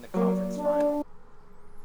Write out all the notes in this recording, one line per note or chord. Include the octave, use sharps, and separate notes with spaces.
F#3 A#3 D5
D4